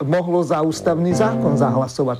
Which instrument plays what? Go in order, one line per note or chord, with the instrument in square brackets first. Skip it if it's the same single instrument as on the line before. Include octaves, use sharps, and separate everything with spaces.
[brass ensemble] G1
[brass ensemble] C2 F#2 A#3 [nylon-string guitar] C3